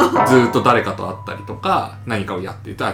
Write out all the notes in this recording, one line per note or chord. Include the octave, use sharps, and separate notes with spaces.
D2 G#2 A3 A#5 B5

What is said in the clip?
ずーっと誰かと会ったりとか、何かをやっていた。